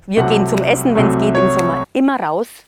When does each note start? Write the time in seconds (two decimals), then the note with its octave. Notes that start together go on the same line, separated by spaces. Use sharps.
0.16 C2 C3 F#3 A3 F#5
0.95 C2 C3 F#3 A3
1.35 C#5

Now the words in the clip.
Wir gehen zum Essen, wenn es geht, im Sommer immer raus.